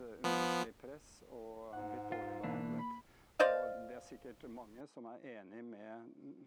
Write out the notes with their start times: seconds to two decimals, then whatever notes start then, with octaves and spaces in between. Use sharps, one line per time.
0.24 F3 B3
1.73 G#2 F#5
2.12 F4
2.43 B2 E3 A#3 D4
2.79 B5
3.39 C5 D5 D#5 F5